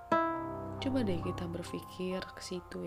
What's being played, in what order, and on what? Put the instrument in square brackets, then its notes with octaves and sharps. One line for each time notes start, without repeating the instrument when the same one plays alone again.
[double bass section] C2 G2 [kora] E4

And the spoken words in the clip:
coba deh kita berpikir ke situ